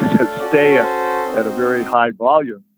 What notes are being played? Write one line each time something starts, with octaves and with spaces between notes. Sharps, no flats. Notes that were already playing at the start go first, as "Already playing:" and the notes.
Already playing: A3 D4 F4 A4 C#5
C#4 F#4 A4 D5
C#5
C#5
C#5
C5
C4 D#4 F#4